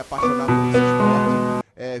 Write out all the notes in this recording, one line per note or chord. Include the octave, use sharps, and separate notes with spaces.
C#6
B3 D6
B2
B3
G#3
B3